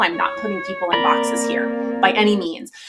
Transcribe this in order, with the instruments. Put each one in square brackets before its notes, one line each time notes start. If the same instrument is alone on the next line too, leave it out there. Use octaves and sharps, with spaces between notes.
[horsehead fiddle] C#5
[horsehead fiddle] A#3 C4 [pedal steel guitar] A#4 D5 B5